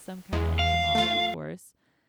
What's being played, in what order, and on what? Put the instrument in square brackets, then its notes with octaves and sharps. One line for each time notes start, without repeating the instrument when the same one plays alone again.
[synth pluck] E2 G#3
[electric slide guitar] F5
[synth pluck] A3 F4